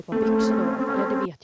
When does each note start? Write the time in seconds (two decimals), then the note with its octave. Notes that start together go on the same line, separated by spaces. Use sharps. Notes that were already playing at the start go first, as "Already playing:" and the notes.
0.12 A3 C4
0.20 C#4
0.28 C4
0.36 C#4
0.44 C4
0.54 C#4
0.61 C4
0.70 C#4
0.78 C4
0.86 C#4
0.94 C4
1.02 C#4
1.10 C4